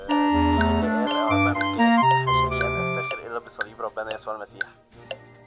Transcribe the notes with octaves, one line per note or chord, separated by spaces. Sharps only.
D4 A#5
E2
A3
D4
D4 C6
C6
G2 D6
G2 C6
A#3 A#5
C6
C3 A#5
D2 C6
C3 D6
F3